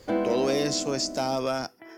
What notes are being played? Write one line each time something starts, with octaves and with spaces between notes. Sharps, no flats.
G3 G#3 B3 C4 D#4 E4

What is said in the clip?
Todo eso estaba